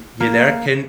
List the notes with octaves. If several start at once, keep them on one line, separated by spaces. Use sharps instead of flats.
A#3